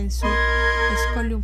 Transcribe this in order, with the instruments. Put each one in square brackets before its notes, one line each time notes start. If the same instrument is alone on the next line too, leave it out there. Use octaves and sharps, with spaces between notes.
[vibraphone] B3 [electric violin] A#4 G#6 [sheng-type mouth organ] D#5 C6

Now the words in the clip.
en su Scholium